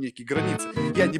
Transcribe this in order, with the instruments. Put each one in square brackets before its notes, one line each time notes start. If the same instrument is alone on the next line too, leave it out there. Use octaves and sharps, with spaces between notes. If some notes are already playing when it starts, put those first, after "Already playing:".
[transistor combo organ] A2 D#3 F#3 [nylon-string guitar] A3
[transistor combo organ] E4
[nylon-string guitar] C3 D#3 A#3 [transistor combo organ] B5
[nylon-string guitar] C#3 F#3 C#4 [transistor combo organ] D#4